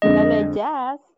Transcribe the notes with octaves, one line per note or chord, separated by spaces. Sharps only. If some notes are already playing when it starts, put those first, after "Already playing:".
F2 D3 G#3 D#5